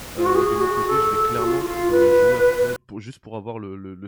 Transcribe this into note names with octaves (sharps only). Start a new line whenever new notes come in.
F4
F#4
G#4
F#4
A4
A4
F#4
F4
F4
B4